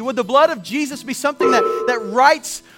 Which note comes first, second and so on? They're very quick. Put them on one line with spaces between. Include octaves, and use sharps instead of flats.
F#4 A#4 A4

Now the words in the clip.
Would the blood of Jesus be something that, that writes